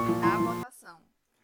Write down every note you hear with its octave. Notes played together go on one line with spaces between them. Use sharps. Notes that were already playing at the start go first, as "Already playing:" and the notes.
Already playing: A#2 C#6
F3
F3 C6
F3